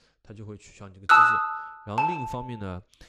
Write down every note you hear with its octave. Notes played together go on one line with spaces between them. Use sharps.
A5 D#6 E6 F#6
A5